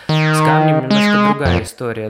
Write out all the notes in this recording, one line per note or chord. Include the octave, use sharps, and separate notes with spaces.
D#3
G#3
F2